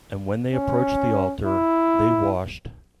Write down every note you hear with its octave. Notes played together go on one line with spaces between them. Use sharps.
C#4
E4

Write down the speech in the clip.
and when they approached the altar, they washed,